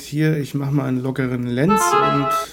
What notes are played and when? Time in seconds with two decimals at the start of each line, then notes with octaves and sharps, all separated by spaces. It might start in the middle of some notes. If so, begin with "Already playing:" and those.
1.69 A4
1.80 F4
1.91 G#4
2.02 E5